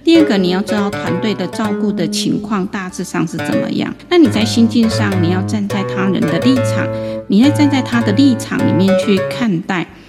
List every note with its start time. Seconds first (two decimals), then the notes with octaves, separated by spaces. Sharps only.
0.15 F#3
0.20 G#3
0.68 F#3
0.78 G#3
0.93 D3
1.07 B2
1.53 A3
1.65 G#3
3.39 D3
3.52 C#3
4.25 G#2
4.34 F#2
4.41 G#2
4.83 F#2
4.91 A2
4.98 G#2
5.12 G#2
5.70 B2
6.22 D3
6.28 C#3
6.42 B2
6.56 A2
7.43 A2
7.92 B2
8.01 A2
8.59 A2
8.88 F#3
9.02 D3
9.17 C#3